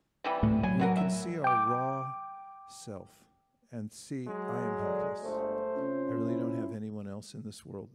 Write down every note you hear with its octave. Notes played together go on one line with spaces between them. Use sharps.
C3 E3 G3
D2 A2 A3
F#3 G#5
E3 F#4 A#4
E5
G5 D6
F#3 G#3
A4 D5 D#5
G1 A3 C5
C3 C#4 F4
E4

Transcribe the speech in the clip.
we can see our raw self and see, I am helpless. I really don't have anyone else in this world.